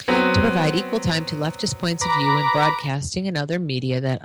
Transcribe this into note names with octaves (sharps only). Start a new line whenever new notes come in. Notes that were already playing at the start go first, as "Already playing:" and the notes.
F#3 B3 C4
B4 A#5 D6